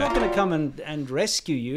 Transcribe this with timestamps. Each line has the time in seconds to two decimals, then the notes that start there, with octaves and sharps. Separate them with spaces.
0.05 A#3
0.10 F4
0.15 F#3
0.20 G3